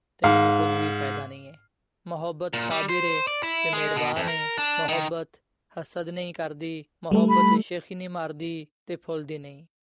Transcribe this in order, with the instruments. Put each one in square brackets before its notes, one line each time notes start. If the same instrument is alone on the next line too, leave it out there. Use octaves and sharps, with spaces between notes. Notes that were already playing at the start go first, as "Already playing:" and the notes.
[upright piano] G#2 F5
[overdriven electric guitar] A#2
G3
C5
D5
E4
G#3
B2
F2
A#4
D4
D#3
[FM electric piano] G3 A3 A4
[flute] B5